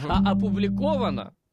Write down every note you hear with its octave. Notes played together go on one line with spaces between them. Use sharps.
A1 G3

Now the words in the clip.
А опубликована